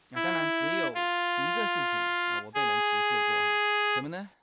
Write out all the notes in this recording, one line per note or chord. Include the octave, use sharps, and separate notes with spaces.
E4
F4
G#4